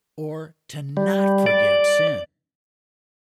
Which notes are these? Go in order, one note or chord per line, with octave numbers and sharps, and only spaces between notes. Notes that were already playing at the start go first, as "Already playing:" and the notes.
G3
D5